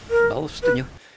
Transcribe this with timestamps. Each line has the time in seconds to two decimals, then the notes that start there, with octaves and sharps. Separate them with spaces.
0.10 A#4
0.63 B4